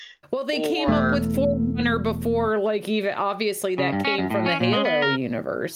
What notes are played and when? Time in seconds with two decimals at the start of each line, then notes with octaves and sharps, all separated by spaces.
0.88 E1 E2 A3
3.78 C#3
3.93 G2
4.05 C#4
4.18 F#2
4.30 A2
4.46 C#4
4.60 A#2
4.73 G#3
4.85 B3
5.02 A#4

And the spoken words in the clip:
Well, they or... came up with Forerunner before, like even obviously that came from the Halo universe.